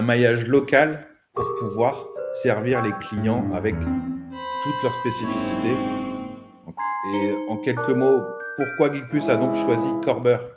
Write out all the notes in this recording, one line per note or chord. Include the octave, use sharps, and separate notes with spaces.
G4 G#4 A#4 C#6 D6
B4 C5 D5
G5 C#6 E6 G6 G#6
A2
G2
F#2
E2
C4
C5 B5
F#1 G#2 C4 E4 C#5
C#6
G#5 A#5 C6 G#6 C7
D#4 C5 A#5 C#7 G7
A#4 D5 A5 D6 F#6
G6
F6 G6 B6 D7
G#2 C#3 E3 G#3 E4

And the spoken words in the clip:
maillage local pour pouvoir servir les clients avec toutes leurs spécificités. Et en quelques mots, pourquoi GeekPlus a donc choisi Corber